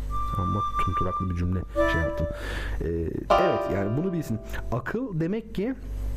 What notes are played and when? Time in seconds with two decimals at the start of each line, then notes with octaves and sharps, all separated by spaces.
0.10 D6
1.76 E4 D5 D6
3.30 E4 F4 G4 D5 D#5